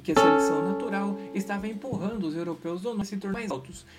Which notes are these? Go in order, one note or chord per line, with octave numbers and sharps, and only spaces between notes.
C#4 A4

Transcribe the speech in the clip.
que a seleção natural estava empurrando os europeus do norte a se tornar mais altos,